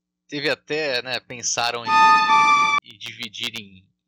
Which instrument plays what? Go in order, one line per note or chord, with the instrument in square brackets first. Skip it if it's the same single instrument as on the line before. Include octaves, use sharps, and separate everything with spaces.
[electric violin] A5 D#6
D6